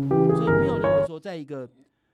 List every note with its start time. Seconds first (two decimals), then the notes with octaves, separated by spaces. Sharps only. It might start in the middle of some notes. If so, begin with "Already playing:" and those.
Already playing: C#3
0.10 E3 G4
0.29 G#4
0.47 G1 A#4
0.84 C#5